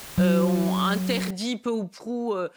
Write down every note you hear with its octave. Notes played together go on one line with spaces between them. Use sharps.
F#3